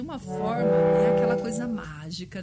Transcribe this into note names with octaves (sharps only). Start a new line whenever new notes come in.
D3 F#3
E3 G3